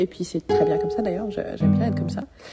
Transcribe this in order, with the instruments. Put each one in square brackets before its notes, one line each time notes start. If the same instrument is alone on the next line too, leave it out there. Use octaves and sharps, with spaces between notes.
[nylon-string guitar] G#4 [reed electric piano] A4 F#5
[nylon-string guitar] G2 [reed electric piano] D#3 B3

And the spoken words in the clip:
Et puis c'est très bien comme ça d'ailleurs, j'aime bien être comme ça.